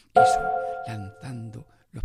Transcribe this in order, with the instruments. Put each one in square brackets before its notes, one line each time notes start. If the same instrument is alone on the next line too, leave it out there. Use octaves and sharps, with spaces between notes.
[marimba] A4 C5 F5 F#5 F6